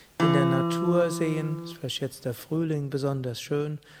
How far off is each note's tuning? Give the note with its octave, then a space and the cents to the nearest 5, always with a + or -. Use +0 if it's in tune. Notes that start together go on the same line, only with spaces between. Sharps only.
E3 +40